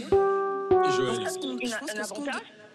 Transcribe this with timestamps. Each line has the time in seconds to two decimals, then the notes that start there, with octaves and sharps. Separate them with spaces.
0.12 G4
0.71 F#4